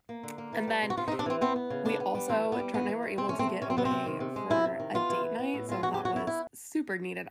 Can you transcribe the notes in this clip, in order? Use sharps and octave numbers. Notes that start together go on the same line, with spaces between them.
A#3
D3
A#3
E3
G3
C3
F#4
C3 F4
D#4
C3
D4
E3 C4
B3 C4
B3
C#3
B3 D4
B3
G3
E3 C4
G3
B3
G3
G2 B3
E3
G2
C3 C4
A3 C#4
C4
C3
C3 C#4
C4
C3 B3
C4
C3
D#3
C3
G#3
C3 E4
C3
D#3
B3 F4
E3
B3
B3
A2
G#3 F4
E2 F#4
G4
F#3
F#4
E2 E4
E4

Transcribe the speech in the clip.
And then we also, Trent and I were able to get away for a date night. So that was super needed.